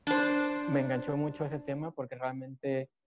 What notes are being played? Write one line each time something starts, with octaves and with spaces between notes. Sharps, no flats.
D4 C5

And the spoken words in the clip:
me enganchó mucho ese tema porque realmente